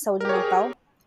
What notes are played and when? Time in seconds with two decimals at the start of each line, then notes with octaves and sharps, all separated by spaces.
0.20 A#4
0.25 G4
0.29 C#5
0.34 G#4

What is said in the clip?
Saúde Mental.